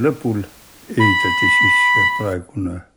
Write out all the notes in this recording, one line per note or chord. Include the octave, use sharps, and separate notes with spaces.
B5